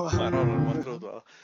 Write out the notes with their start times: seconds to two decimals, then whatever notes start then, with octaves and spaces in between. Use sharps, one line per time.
0.12 G2 F3
0.33 A#2
0.43 C3
0.53 D3 C4